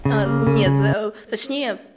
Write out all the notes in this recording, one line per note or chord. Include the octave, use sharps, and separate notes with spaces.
C#3
A#3
C#3
C#3